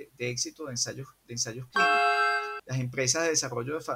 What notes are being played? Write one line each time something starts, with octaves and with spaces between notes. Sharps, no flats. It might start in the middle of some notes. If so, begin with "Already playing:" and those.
G#4 F5 C#6 E6 G6 E7